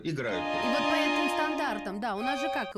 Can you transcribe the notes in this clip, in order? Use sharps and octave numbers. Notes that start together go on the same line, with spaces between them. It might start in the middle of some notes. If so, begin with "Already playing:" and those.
D4 F4 D#5 G#5 A#5
C#5 G5 D#6